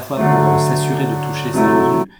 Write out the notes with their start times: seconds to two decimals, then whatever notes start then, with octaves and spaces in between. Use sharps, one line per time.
0.16 D3 F#3 A3
1.53 C3 F#3 A3 E4